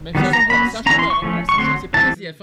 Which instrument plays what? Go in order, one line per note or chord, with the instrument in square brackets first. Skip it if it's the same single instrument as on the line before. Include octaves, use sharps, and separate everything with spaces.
[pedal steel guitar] D#3 G3 B3
A#5
F#3 A#3 C#4 B5
E3 G#3 C#4 A#5
C6
C#6
F3 A3 C#4
C#6
D3 F#3 A3 C4 C6
E3 G3 C4 A5